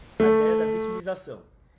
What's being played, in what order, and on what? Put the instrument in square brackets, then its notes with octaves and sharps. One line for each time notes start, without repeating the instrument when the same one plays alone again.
[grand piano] A3